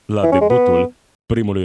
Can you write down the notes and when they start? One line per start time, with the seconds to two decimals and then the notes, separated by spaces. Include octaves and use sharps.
0.23 E3
0.32 C#4
0.41 G#3
0.50 B3